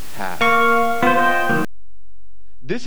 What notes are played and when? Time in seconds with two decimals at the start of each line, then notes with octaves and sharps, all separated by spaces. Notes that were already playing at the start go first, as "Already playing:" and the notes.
0.41 A#3 F5 C#6
1.03 B3 F4 C5
1.17 C5 D#5 G5
1.49 D#3 F#3 A#3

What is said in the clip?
have. This